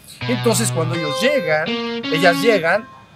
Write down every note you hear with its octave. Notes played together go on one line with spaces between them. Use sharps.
B2
C5
A#3
C#4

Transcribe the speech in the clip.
Entonces, cuando ellos llegan, ellas llegan,